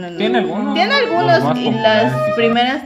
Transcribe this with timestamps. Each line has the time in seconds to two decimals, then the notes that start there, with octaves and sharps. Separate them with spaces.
0.17 F#4
0.53 G#3
0.92 A4
1.37 B3
1.76 A5
2.14 D#5